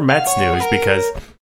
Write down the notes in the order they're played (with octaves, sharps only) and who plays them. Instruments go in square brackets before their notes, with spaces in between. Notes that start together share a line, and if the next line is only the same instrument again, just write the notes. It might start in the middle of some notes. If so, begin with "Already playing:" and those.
[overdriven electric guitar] F5 [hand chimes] F#5
[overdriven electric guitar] C#5 [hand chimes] F#5
[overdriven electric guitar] G#4
A#4
[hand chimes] C#5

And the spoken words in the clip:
Mets news because